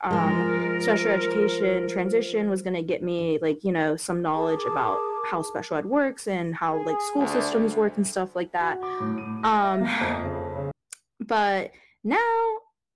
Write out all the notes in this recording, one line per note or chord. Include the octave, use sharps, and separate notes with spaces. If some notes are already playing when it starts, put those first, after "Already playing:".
F3 G#3 A#4
G#4 A#4 A5 D6
G#4
D2
F#4
D6
A2
D#7
A#6
E5
A#3
F2
C#3
C#3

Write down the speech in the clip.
Um, special education transition was going to get me like you know some knowledge about how special ed works and how like school systems work and stuff like that. Um, but now